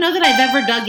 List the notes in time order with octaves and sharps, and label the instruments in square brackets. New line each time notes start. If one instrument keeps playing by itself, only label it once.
[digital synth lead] G5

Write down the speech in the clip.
know that I've ever dug